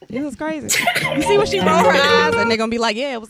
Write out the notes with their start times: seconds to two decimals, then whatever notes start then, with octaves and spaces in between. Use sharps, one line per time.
1.03 D#2
1.61 F#3
1.84 C#5
2.09 A#4
2.32 A#4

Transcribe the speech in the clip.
It was crazy. you see when she rolled her eyes, and they're gonna be like, yeah, it was